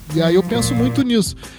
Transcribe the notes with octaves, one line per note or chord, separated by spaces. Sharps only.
F3
A#2